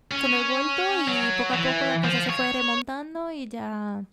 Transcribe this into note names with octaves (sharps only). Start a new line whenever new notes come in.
C#4
F#3
E3
F3
C#5